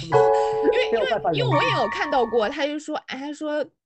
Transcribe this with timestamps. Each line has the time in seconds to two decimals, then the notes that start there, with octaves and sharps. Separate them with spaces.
0.12 A4 C#5 F#5 G#5 B5
1.51 A#5 C#6 D6 A6 A#6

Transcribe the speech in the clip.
因为因为因为我也有看到过，他就说，哎，他说